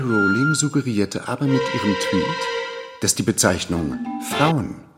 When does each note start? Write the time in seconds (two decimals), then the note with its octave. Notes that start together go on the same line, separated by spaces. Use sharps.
0.11 F6
1.43 A#4 C5 B5
3.77 B3 F4
3.92 A#3
4.05 D4 G5
4.33 F4 G4 A4 E5 A#5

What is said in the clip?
Rowling suggerierte aber mit ihrem Tweet, dass die Bezeichnung Frauen